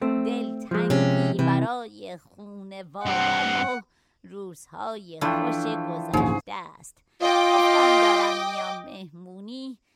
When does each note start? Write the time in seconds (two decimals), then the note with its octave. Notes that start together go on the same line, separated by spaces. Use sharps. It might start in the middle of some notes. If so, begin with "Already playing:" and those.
0.02 A3 C4
0.71 F3 G#3
0.90 C3 C#4
1.39 C3 E3
3.06 G2 C4 F#5
5.21 E3 F3 A3 D4 G5
6.13 A#1 D#2 G#2 C#3 G#4
7.21 F4 D#5 G5 D6